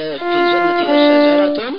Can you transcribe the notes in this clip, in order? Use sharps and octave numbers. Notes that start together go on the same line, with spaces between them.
F4
D4